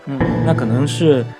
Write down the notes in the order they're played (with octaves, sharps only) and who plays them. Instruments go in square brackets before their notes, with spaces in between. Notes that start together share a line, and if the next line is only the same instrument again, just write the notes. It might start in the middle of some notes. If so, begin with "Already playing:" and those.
[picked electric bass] A#2 D3 E3 F3